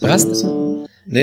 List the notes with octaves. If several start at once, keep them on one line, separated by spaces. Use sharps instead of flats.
A2
D3